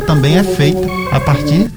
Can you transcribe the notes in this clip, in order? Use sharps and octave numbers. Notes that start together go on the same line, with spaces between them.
G#4
F#3
F#3
C#6
C5
C#5
D3